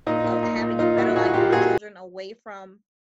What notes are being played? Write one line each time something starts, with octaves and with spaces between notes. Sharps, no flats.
A#2 D#4
A#2
A#2
A#2
A#2 D#4 F4
A#2 E4 F#4
A#2 F#4 G#4
F#4
A#2 F4 G4
A#2 F#4 G#4